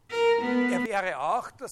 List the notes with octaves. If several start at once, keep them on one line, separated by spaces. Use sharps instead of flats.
A#4
B3